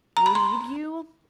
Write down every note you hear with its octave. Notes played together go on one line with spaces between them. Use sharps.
A#5
B5
C6